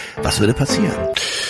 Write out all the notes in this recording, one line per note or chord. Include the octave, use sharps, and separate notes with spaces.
D2
F1 F7
G#1 A3 C4
E3 G4 E5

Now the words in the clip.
Was würde passieren?